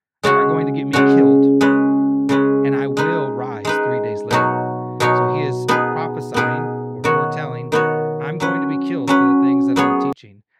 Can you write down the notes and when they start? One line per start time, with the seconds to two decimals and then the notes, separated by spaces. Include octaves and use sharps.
0.23 C#3 G#3 C#4 F#4 C#5
0.93 C#3 G#3 C#4 F#4 C#5
1.61 C#3 G#3 C#4 B4
2.29 C#3 G#3 C#4 B4
2.97 G#3 D#4 B4
3.65 G#3 D#4 B4
4.31 B2 F#3 D#4 F#4 C#5
5.00 B2 F#3 D#4 F#4 C#5
5.68 B2 B3 D#4 G#4 B4
6.34 B2 B3 D#4 G#4 B4
7.04 D#3 B3 F#4 C#5
7.72 D#3 B3 F#4 C#5
8.40 F#3 C#4 B4
9.07 F#3 C#4 B4
9.76 F#3 B3 G#4 C#5